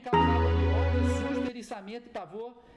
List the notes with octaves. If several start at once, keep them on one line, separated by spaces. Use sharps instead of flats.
E2 B3 C#4 G#4 B4 A#5